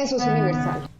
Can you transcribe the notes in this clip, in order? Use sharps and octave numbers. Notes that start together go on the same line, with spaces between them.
D#3 B3
C#3 B3